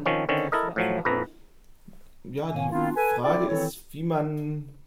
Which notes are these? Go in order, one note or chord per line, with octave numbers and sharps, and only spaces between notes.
D#3 F3 C4 C#4
D3 D#3 C4 C#4
E4 A4 A#4 D#5
A2 F3 F#3
A#1 F2 B4 A#5
A2 D#3 A#3 G#5
D#3 B3 C4 D4 E4 F4
A4 B4 G#5
C4 E4 F4 A4 D5
D#3 E3 C4 E4 A4 C#5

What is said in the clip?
Mhm. Hast du da Erfahrung? ja, die Frage ist, wie man